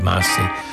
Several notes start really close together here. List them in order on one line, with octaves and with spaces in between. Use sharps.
G4 D#4 G#4